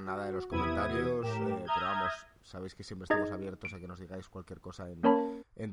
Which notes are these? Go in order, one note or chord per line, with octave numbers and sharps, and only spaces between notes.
F#4
E2 C3 B3 E4 D#6 G#6
A2 G4 A#4 E7
E5 A#5 D#6 F6 G6 G#6
D#4 G#4 D#5 G#6 A6
D7
A#3 C#4 A#4 C#5 A5 B5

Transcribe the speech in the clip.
nada de los comentarios, eh, pero vamos, sabéis que siempre estamos abiertos a que nos digáis cualquier cosa en, en